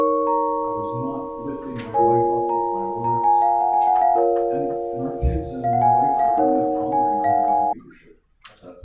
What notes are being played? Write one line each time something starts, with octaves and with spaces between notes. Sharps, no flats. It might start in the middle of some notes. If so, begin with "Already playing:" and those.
Already playing: D#4 A#4 C#5 C#6
A#5
F4 A#4 C#5 G#5
A#5
A#5
G#5
F5
F#5
G#5
F#5
F5
F4 A#4 C#5 F5
F5
F#5
G#5
F5
D#4 A#4 C#5 F#5
G#5
F5
F#5
G#5